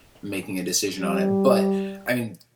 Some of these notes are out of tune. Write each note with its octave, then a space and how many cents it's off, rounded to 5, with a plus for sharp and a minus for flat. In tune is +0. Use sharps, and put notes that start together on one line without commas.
G3 -10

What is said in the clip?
making a decision on it. But I mean,